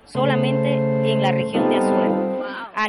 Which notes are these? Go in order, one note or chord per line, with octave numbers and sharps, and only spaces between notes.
C#3 A3 C5
G3 B3 C4 D#4 F4 A4
C4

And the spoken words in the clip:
solamente en la región de Azuero. A